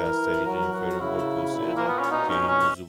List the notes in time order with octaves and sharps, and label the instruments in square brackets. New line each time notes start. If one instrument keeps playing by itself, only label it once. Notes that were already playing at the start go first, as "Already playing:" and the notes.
Already playing: [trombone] E3 [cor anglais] A#4
[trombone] F#3 [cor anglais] A#4
[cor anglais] F#4
[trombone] C#3 [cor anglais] E4
[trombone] A#2
[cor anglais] A#3
B3
C#4
[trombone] B2 [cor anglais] D#4
[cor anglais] C#4
C#4